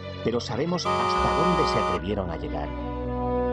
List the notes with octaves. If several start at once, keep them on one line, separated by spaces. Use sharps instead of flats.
F#3 G#3 D#5 D6